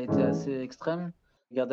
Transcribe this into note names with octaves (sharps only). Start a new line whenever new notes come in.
G#2 E3 A3 C#4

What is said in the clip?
a été assez extrême. Garde